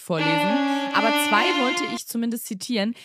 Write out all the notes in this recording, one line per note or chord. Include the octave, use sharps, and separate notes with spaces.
D4
C#4
D4
F4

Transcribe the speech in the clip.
vorlesen, aber zwei wollte ich zumindest zitieren.